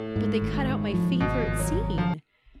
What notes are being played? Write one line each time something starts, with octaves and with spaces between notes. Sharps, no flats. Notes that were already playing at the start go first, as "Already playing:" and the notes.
Already playing: A2
G#2
G#1
G#2
F3
G#1 B2
G#1
F#3
G#1
F3